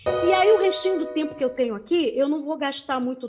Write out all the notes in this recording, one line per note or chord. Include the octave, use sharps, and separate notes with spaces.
F#4 B4 D#5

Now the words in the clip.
E aí, o restinho do tempo que eu tenho aqui, eu não vou gastar muito